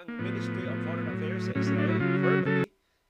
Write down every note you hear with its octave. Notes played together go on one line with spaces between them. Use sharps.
A#3
A2 F3 B3
A2 F3
A2 F#3
A2 F#3 C#4
C#4
D4
E4
C#3 F#3 F4
F#4
C#3 F#3 A4